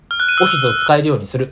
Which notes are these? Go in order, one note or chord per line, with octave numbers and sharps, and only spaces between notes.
F6
F#6
D#7
E6